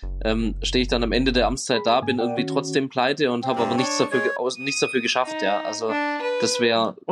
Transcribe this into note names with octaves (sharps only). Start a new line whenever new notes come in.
F#1
G#4 B5
G#2 A#3 G#5
A#4 D5 F#5 G5
D#3 C#4 F#4
C4
G2 C3
D4 C#5
G#3 C#5
D#6
D#4
D4
B4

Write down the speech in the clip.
Ähm, stehe ich dann am Ende der Amtszeit da, bin irgendwie trotzdem pleite und habe aber nichts dafür, aus, nichts dafür geschafft, ja. Also das wäre